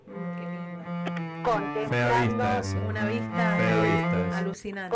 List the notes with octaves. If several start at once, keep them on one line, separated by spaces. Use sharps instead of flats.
F3
F3
E3
D3
B2
A2
G2
A2
F3
E3
F3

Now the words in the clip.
Mm, qué lindo contemplando una vista, alucinante.